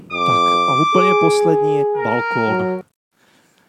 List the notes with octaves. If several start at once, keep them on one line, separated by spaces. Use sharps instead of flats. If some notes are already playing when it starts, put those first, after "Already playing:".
F2 D6
G#4
A#4
F#3